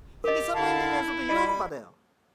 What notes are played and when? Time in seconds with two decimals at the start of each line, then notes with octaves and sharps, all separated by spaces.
0.24 G4 A#4 D#5
0.55 D3 E4 F5 A5
1.29 G3 D#5 B5